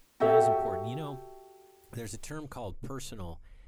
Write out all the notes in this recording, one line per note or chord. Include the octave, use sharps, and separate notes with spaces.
F#4 G4 A4 E5